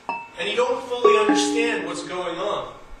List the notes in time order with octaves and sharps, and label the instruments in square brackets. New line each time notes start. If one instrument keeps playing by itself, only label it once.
[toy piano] A#5
G#4
D4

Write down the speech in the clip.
And you don't fully understand what's going on.